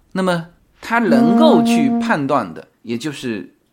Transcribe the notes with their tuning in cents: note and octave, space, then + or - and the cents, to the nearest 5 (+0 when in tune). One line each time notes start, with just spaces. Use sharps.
A#3 +0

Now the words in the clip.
那么他能够去判断的，也就是